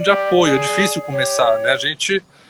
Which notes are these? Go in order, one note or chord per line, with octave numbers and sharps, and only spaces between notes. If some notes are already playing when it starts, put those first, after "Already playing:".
Already playing: D5
G4
G#4
G4 C#5